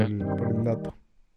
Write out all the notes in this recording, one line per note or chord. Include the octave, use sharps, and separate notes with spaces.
G2 D#3 G3 C4
D#3 G3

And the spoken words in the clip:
el, por el dato.